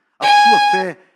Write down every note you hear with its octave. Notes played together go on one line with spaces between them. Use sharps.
G#5